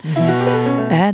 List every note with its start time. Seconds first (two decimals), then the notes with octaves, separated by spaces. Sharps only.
0.16 B2 E4
0.28 F#4
0.40 G4
0.47 B4
0.53 A4
0.66 C#4
0.78 A3